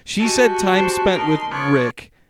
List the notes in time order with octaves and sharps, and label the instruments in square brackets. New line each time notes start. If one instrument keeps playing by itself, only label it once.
[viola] F#4 G4 [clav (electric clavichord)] A4 D#5 G#5 [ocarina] A5
[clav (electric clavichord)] D4 C5
[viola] D#4 C6 [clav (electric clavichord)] A#4
[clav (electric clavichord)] F3 B3 [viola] C#5 D5